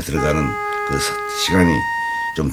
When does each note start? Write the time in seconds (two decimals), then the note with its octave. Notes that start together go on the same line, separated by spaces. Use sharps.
0.17 G#4
1.47 A#5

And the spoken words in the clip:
들어가는 그 사- 시간이 좀